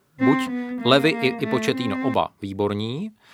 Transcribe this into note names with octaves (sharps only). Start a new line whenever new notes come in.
C4
B3
A#3
A#3
A3
C4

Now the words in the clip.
Buď Levy i, i Početino oba výborní,